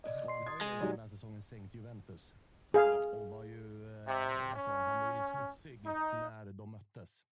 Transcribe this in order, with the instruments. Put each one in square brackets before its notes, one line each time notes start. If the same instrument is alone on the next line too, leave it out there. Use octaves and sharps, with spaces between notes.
[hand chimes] D5 D#5
C6 C7
[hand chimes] C6 D#6 A6 [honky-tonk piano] G#6
[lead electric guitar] G#3
[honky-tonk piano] F#3 G3 D#4 [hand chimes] D5
[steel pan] G#4 F5
[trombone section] C3
C#4
D#4